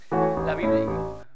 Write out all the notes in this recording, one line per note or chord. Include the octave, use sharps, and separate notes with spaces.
E3 A3 F#4 C#5
A1
A2 A3 C#4 E4
A1